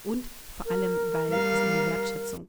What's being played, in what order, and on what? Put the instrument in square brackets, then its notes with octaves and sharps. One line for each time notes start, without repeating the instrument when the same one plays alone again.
[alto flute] A#4
[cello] G3 F5